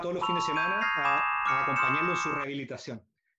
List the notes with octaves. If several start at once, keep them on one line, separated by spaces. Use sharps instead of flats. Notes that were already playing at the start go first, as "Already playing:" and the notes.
A5 B5 C#6 E6 F7
C#6 G6 G#6 D#7
D#6 F6 G#6 A#6 C7 F7
G#5 B5 D6 D#6 G#6 E7
D6 F6 C#7
C6 D#6 F6 G6 C#7 E7